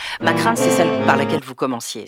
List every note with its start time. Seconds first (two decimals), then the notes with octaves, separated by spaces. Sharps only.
0.21 A#2 E3 G3
0.56 B2 D3 A3 C4
0.96 A2 C#3 A#3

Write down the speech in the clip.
ma crainte, c'est celle par laquelle vous commenciez.